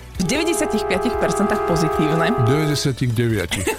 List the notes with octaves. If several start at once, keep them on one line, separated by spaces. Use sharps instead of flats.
E4 F4 G4 G#4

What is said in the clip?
v 95% pozitívne. 99.